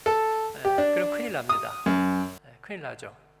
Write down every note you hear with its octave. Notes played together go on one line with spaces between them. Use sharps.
A4
G4
D4
D#6
F#2